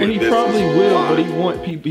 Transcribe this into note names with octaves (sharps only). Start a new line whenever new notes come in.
B3 F4 G#4 B4